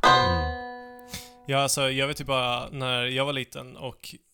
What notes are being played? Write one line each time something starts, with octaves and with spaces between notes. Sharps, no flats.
B3 C5 F#5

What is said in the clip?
Mm. Mm. Ja, alltså jag vet ju bara när jag var liten och